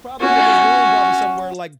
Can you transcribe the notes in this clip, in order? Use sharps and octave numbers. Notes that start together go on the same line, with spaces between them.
C#4 F#4